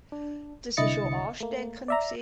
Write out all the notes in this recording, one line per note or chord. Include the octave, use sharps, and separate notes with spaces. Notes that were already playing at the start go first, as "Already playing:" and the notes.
D4
C2 D3 E4 D#5 A6 C#7
A3 A#3
D5 E5 A#5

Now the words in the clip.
Das war schon ansteckend,